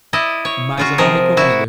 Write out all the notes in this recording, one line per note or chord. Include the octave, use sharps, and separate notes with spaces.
E4 D5 D#5
C#5
C#3 F4 F#4
C3 F3 G#4 A#4
E4 F#4